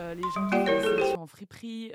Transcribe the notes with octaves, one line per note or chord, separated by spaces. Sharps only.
C6
G3
A#3 F4 G4 D5 F#5 G5
E4 A#4 C#5
G#4 A4
G4 C5 G5